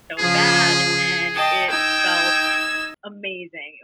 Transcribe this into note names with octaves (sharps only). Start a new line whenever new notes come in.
C#3 F3 G#4
D#5 G5 A5
D#4 G5 E6 G#6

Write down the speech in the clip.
so bad. And it felt amazing.